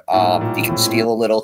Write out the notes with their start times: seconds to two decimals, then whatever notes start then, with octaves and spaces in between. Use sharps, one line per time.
0.12 A2 G3 A#3 D#4
0.41 A#2
0.68 A2 G#3 C4 E4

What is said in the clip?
Um, he can steal a little.